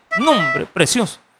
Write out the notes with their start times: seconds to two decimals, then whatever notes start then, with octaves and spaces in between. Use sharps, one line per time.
0.12 E5
0.21 D6
0.30 D#5
0.39 E5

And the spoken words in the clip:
Nombre precioso.